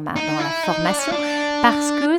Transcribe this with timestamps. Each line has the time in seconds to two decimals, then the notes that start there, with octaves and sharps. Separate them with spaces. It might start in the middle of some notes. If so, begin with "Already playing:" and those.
0.16 D#4
0.40 E4
0.63 D#4
0.87 D4
0.99 C#4
1.12 D4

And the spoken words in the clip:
ma, la formation, parce que